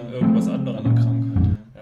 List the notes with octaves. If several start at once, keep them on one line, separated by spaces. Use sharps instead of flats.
F3 G#3 A3 C4
A#2 C#4
A1 F2 G#2